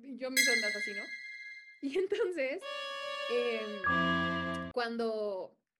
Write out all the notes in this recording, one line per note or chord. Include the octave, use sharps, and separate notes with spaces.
G#6 B6 C7
C#5 D5
F2 C4 E4 D6 G#6